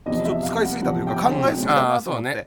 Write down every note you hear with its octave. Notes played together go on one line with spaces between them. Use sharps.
E2 C3 F3 D#5
E5
F5
F#5
E2 C3 F3 F#5
G5
G5
B2 G#3 C#4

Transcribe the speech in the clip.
ちょっと使いすぎたというか考えすぎだなと思って、うんね。